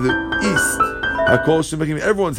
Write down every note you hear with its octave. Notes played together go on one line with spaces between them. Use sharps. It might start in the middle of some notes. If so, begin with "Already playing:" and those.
Already playing: D6
E4 G6
G6
G4 B4 D5
F#6
A4 E6
G6
E5 B5
F#6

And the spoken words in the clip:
the east, everyone's